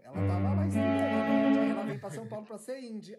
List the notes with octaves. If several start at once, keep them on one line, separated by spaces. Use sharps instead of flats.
G2
A3 C#4